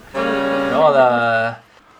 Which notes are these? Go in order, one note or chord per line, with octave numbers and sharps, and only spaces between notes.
C#3 G3 A#3 C#4